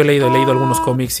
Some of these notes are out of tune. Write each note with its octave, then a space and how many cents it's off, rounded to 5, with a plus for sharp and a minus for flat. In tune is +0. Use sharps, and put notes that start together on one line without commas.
E4 -30